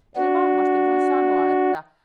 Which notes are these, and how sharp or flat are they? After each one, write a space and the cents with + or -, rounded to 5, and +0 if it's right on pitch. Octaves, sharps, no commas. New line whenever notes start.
D4 -10 F#4 +0